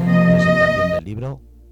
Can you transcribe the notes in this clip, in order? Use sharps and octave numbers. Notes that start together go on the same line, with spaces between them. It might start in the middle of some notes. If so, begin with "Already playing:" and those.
Already playing: C3 F3 A#3
D#5
D#5